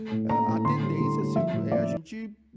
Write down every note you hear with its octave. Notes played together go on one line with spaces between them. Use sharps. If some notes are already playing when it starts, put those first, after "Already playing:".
Already playing: A3
A2
A3 A#5
A2
D3 C6
G3
D3
G3
F3 E5
A2
F3 D5